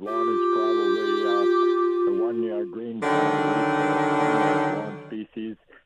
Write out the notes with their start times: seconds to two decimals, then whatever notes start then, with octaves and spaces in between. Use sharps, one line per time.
0.07 F4 G4
3.02 D3 D#3 F#3